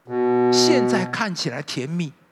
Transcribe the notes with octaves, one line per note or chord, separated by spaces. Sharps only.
B2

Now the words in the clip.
现在看起来甜蜜，